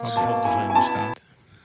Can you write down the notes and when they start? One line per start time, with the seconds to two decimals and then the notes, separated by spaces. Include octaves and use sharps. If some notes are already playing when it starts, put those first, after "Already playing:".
Already playing: A#3
0.17 B2 A5
0.45 E4 G#5
0.70 G#5
0.75 B3 A5